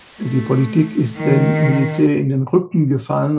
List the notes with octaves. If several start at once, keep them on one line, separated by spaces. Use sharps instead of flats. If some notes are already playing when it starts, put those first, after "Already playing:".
A3
D#3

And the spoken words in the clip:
die Politik ist dem Militär in den Rücken gefallen.